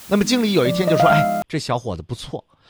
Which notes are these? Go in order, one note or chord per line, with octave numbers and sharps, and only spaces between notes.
G#3 B3 D#4
F3 D5
D#5
F5
G#3 B3 D#4 E5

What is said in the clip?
那么经理有一天就说：“哎，这小伙子不错，